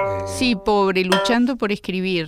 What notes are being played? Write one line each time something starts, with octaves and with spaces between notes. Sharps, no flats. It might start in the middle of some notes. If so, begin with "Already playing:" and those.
Already playing: G3
G3